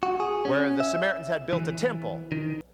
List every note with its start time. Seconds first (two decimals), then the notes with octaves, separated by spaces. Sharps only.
0.03 F#4
0.20 G#4
0.45 C#4
0.80 E5
1.53 E3
2.32 D#3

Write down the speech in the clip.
where the Samaritans had built a temple